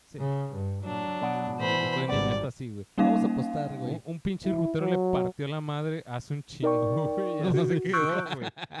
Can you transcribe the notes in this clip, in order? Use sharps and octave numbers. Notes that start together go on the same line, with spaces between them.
C#3
G2
F#3 D4
B2 D5 F#5
E3 C5 B5
G#1 G3 B3 D5
G3 A#3 C#4 D#4 F5
E4
F#3
D#4 A#4 D5 G5 C#6
F#4
C#6 E6 F#6 G6 D7